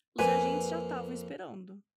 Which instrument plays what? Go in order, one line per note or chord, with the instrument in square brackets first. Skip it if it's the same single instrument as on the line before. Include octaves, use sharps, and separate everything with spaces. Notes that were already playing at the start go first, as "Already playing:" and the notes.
[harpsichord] F2 A#3 [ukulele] B4 G#5